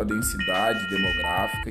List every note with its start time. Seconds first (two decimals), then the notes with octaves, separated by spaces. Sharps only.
0.11 F6
0.39 A#6 D#7 F#7
0.67 F6
0.96 A#6 D#7 F#7
1.24 A5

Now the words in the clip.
à densidade demográfica